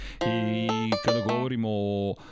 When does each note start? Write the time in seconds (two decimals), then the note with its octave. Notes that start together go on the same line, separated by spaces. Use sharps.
0.21 F3
0.69 A4
0.92 D5
1.08 D5
1.29 A3